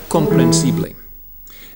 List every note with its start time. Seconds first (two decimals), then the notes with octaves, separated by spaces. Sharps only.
0.14 G3
0.20 A3
0.25 G#4
0.31 E3